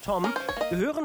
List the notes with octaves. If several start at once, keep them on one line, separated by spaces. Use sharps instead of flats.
C#4 A#4
F3 C5
C#5
A#3 D#5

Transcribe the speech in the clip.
Tom gehören